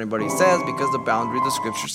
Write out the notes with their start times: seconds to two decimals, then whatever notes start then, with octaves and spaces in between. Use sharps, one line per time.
0.18 C#3 E3 G3 C4 C#6
0.30 B5
0.40 C6
0.50 C#6
0.80 C6
1.11 B5
1.33 C6
1.42 B5